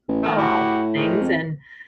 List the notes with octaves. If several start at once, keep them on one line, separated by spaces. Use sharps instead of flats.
A1
D#3 A3 B3
A2 E4 F#4 G4
G#2 D#3
F2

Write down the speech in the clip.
um, wow. things and